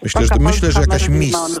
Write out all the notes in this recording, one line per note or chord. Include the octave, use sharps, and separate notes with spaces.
B1
D2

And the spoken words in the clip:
Myślę, że, myślę, że jakaś Monroe.